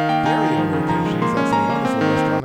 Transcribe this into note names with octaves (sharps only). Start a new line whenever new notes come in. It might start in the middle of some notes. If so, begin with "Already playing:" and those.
Already playing: D#3 F5
A#3 G5
D#4 G#5
D#3
F3
C#3
F3 A#5
G#3
A#3 C6
C#4
C#4 A#5
A#3
C4
D#3
C4